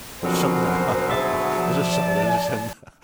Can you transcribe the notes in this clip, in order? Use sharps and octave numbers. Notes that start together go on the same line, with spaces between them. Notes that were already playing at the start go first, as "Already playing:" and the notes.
F2 B2 D3 F#3 C#4 A#4 C5
G#4 E5 A6
F3 D5 A5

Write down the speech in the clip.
生的，不是熟的，是生的